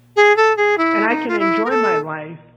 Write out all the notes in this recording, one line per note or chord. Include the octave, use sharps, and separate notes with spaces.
G#4
A4
G#4
E4
D#4
F4
E4
A#4
A4